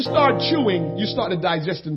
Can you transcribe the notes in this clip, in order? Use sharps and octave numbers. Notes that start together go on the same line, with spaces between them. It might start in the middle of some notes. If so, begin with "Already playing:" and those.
A#2 D#3 E3 C#4 F4 C5 D5 A5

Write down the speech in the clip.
start chewing, you start the digestion